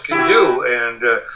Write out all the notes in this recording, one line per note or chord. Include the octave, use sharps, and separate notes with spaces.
E4 F#4 G4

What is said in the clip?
can do. And uh,